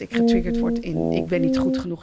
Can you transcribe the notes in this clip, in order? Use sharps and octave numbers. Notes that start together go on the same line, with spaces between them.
A#3
A#3
E2
C4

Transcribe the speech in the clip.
ik getriggerd word in... ik ben niet goed genoeg,